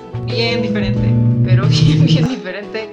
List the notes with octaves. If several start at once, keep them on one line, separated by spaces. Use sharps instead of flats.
A#2
B4
G#3
G#3
A#2
A#2
B2
B2
D#3
D#3
E3